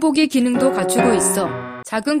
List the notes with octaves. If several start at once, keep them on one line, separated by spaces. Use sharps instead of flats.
A#1 F#3 C#4
F#2 G4 D#5 F5
B2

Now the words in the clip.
보기 기능도 갖추고 있어 작은